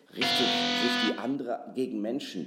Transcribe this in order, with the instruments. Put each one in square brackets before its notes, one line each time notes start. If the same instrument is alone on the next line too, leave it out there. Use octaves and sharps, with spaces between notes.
[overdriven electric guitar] B3 F5